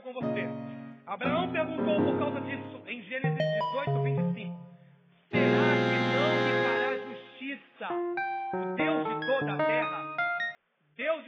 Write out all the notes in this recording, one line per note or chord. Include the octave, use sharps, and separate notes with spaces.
A#2 C#3 D#5
F2 B2 B3 E6
A#2 G3 G#3 C4
G#2 C#3 F3 A#3 C4 D#4
D#3
D#5
B5
C#3
F3
B2 F#3 G#3 C4 F4 G#4
F4
G5
F#3
D#3
A4
G#6
D3
D#4
D#6
F5
A#6